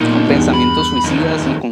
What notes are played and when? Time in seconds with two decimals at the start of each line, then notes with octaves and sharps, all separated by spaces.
0.01 A#2 B3 D#4
0.28 E2 G2
0.53 B5
1.04 F2 D#3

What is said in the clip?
con pensamientos suicidas y con